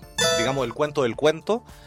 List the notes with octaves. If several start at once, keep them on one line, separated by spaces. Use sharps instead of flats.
B4 E5 A5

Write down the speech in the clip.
digamos, el cuento del cuento,